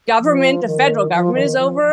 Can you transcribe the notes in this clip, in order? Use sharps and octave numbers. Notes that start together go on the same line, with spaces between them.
F3
D#3
F3
D#3
F3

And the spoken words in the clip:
government, the federal government is over